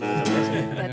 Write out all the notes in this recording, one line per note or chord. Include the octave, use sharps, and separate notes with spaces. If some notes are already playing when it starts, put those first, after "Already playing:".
Already playing: G#2
A2 E3 A3 C#4 E4 B4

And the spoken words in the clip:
no me tocase. Te ha